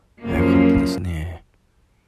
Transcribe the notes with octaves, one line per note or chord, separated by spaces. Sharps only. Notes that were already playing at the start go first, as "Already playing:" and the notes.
F#2 C#3 F3 A#3